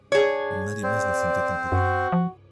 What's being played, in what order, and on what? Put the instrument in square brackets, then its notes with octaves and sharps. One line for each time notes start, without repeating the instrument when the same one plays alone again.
[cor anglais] D4 [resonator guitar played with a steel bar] G#4 C#5
[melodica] C4 C5 [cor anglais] D5
[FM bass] F#2 [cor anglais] F#4
[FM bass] F3